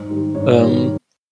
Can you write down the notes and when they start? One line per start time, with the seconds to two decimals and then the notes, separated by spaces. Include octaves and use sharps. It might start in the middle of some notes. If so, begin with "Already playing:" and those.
Already playing: G#2 C5
0.10 D#3 G3
0.35 G#2 C#5
0.60 D#3 G3
0.68 A#4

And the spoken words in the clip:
Ähm,